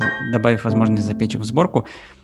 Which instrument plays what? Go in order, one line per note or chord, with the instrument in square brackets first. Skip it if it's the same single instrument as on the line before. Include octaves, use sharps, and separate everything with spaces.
[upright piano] G6 A#6
[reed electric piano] G2 C3 A3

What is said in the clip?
добавив возможность запечь их в сборку,